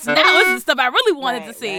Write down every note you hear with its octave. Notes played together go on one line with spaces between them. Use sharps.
D3
D#4
F#4